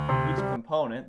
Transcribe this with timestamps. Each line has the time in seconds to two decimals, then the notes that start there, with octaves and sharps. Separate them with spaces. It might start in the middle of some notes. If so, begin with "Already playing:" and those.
Already playing: D2
0.09 C3 C6
0.38 G3